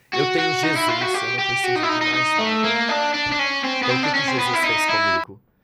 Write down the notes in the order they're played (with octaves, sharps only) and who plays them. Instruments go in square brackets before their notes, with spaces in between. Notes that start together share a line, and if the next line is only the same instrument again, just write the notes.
[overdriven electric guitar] F#4
F#4
D#4
E4
F4
F#4
G4
G4
F#4
D#4
E4
D#4
D#4
D#4
A3
A#3
D4
D4
D4
C#4
C4
B3
C4
D4
C#4
C4
B3
E4
D#4
E4